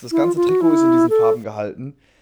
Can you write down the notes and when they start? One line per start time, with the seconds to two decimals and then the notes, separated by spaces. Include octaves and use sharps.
0.12 E4
0.24 F4
0.36 F4
0.48 F#4
0.61 E4
1.10 A4